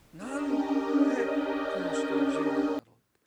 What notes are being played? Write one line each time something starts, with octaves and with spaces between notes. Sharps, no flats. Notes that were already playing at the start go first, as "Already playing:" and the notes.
C#4 D4 G4 A#4 D#5